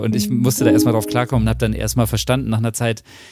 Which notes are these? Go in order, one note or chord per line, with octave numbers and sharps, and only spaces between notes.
G#3
C4 D4 D#4 G#4
B1